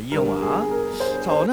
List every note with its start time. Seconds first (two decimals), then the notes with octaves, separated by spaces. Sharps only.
0.11 G2 D3 G3 A#4
0.42 G#4
0.71 A#4
1.00 C5
1.31 C5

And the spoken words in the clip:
이 영화. 자, 어느